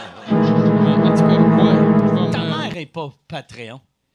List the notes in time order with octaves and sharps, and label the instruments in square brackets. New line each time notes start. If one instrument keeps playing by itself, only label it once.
[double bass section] A#1 D#3 E3 G#3 A3